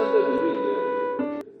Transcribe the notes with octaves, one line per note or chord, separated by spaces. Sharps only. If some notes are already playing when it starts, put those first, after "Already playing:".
Already playing: C#4 B4 C#5
B4
D4 D5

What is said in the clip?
andate via.